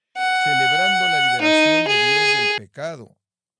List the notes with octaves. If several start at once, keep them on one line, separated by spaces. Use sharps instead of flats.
F#5
D#4
G#4